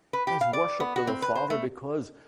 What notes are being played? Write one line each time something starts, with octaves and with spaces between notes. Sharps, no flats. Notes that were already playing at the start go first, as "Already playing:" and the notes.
B4
G4
F5
D5
B3
F#4
C4
B4
C5
A3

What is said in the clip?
is worship to the Father because